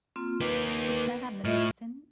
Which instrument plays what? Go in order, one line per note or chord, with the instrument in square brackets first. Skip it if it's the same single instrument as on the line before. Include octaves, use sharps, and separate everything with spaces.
[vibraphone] A#3 C4 F4
[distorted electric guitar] A#3 D#4 [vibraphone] B4 D6
[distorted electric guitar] A2 [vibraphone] F4 D#5 E5